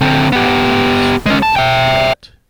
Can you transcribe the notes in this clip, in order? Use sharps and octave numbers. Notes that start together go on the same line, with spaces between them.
D3 C4
B3 G4
G#3 C#4
A5
E5 G5